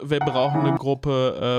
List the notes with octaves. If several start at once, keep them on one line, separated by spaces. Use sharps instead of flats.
F#5
C#3 E3